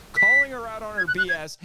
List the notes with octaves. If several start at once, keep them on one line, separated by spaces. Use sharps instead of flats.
B6
G#6
F#6
F#6
G#6